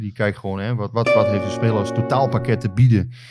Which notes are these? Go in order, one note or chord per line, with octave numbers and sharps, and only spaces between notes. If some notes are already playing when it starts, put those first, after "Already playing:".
A#2 C#4 F#4 D5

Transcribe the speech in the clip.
Die kijkt gewoon, hè, wat, wat, wat heeft een speler als totaalpakket te bieden.